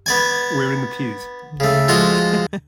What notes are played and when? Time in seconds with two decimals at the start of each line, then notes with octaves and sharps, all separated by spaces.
0.06 B3 D5 G#5
1.60 C#3 A3
1.88 F3 G#3 F4 F#4 D#5